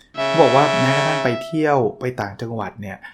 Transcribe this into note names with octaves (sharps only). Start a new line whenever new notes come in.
C#3 E5